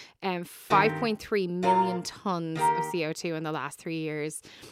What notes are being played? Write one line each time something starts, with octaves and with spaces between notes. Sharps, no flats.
G2 D#3 C4 G4 A#4
A#2 A#3 F4 A#4
D#3 A#3 G4 A#4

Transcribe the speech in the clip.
and 5.3 million tons of CO2 in the last three years.